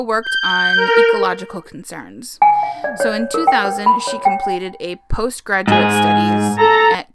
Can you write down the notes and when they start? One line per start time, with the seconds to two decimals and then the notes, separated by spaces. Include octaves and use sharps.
0.21 G6
0.76 A#4
2.42 G#5
2.63 F5
2.84 D5
3.00 C#5
3.34 A#4
3.47 G5
3.65 B4
3.86 B5
4.07 C#5
4.25 G5
5.68 G#2 G#4
6.59 A4 A#5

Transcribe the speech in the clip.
worked on ecological concerns. So in 2000, she completed a postgraduate studies at